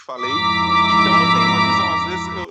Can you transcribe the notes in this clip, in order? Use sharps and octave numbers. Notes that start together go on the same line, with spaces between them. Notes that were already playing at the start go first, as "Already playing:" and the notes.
F2 G#2 E4 A#5 D6 B6